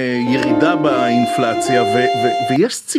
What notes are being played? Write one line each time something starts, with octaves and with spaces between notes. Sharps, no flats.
A4
C4
D4
D#4
F4
G4
F4 F5
F4
G4 F5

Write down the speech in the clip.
ירידה באינפלציה ויש ציפים.